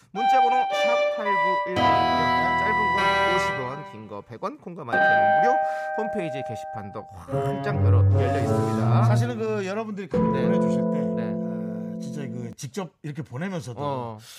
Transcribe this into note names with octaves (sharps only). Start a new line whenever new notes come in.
G5
D5
D5 B5
E2 B2 E4 D#5 F5 F#5 B5
G3
D#5 G5
C#3
G2
C#3
A2
A#2
F3 A3 B4